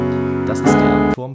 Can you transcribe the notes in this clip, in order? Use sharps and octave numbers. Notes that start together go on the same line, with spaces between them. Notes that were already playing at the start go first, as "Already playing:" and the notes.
Already playing: F#2 C#3 F#3 B3
D2 D3 G#3 B3